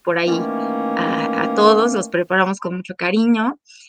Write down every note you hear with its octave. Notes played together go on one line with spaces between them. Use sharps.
D#3 E3 A3 A#3 C#4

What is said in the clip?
por ahí a, a todos, los preparamos con mucho cariño